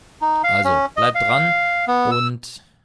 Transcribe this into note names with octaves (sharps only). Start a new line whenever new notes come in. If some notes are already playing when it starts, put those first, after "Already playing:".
D#4
F5
C#4
D#5
F5
B3
E6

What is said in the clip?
Also, bleibt dran und